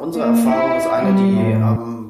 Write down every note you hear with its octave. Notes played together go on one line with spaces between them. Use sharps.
A#3
E4
G3
A2